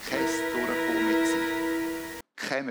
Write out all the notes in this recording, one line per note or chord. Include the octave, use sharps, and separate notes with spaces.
E4 A#4 B4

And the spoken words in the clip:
kein Durchkommen. Keine